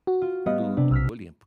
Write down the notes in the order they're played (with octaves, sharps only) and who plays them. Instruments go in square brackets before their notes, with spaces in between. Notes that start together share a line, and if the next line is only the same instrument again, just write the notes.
[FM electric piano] F#4
[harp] F4
[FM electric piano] G3 D#5 F5 [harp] B3
[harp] C3 [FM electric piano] D4
[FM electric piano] B1 [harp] E6 F6 B6